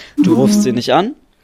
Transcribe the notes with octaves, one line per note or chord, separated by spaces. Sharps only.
D4
F#3
E4
A#3
G#3